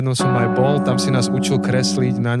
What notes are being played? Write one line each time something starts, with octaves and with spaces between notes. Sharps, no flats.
G2 F#3 F#4